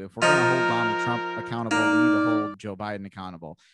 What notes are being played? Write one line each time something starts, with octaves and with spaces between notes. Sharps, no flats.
F3 D#4 A#4
A#3 D#4 D5